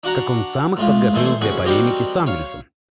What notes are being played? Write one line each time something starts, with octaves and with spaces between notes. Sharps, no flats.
D4 F#4 F#5 A#5
A2 G#3 F4
A1 A3 G#4 A4 C5
C2 C#4 F#4 G#4
G3 C4 F#4 G4 A#4 D#5
C#5 F5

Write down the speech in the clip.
как он сам их подготовил для полемики с Андрюсом.